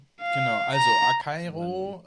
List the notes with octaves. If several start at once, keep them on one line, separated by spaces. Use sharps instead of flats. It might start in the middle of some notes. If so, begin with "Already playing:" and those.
F5
A#5